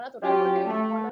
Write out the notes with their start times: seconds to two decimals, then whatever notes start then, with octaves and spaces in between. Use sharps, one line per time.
0.22 F#3 C#4 F4 G4
0.66 A3